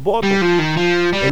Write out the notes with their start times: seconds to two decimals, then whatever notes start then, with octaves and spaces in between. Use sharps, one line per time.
0.23 G3
0.41 F3
0.59 D#3
0.77 F3
1.13 G3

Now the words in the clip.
votos. El